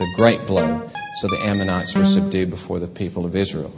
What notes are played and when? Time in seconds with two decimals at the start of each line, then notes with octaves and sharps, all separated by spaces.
0.01 A#5
0.18 C#5
0.57 A#3
0.95 G#5
1.29 D6
1.54 A#6
1.95 G3